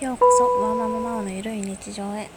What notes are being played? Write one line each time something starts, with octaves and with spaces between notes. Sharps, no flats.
B4 B5